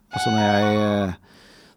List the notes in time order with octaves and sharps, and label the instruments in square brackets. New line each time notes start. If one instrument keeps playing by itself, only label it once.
[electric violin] F#5 [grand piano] G#5
[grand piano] A#5
C#6
C#6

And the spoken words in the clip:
Altså når jeg eh,